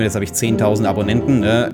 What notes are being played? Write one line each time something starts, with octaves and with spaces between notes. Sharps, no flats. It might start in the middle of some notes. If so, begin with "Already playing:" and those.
Already playing: E2 C#3 F3 A3 F4
D2 C#3 G3 A#3 E4
C#4
C#4
E2 C#3 G3 E4
E4
E4